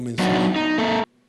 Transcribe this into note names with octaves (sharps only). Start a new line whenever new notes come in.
F#3 B3 D4 D#4 F#4
D#4
A#3 A4